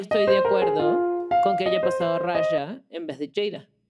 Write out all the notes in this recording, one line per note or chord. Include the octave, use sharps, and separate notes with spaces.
D#5
C5
A#4
G#4
F4
F5
D#5
C5
C5
D#5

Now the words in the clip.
estoy de acuerdo con que haya pasado Raya en vez de Jada.